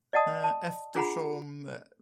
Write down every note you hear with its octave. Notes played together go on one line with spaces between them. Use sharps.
D5 D#5 F#5 A5 D#6
A5
D4 F4 G#4 F#5 A#5 B5